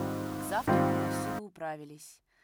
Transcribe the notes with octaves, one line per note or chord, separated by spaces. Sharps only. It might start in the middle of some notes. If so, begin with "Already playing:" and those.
Already playing: G#2 D#3 G3 C4 F4
G#2 D#3 G3 C4 F4